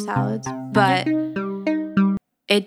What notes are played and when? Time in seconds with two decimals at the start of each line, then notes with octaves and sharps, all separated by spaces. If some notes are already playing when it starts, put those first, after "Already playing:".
Already playing: G#3
0.16 C3
0.46 C3
0.76 C3
1.06 D#4
1.36 G3
1.67 D#4
1.97 G3